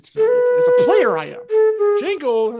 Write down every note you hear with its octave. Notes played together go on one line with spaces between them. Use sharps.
A4
B4
A4
G#4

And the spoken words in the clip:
tonight. As a player, I am. Django,